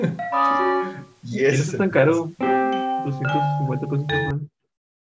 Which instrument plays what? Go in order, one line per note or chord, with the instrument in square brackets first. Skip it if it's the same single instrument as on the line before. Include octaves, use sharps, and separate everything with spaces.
[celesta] F5
[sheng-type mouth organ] C#4 D5 [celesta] B5 D#6
[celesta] F#4
[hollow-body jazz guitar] C4 G4
[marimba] G5
D3 G#5
E2 A4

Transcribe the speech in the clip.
Sí. Y ese Eso es tan precio. caro. 250 pesos más o menos.